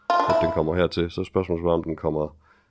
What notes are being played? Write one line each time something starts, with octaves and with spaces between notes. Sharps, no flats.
F4
D4
E4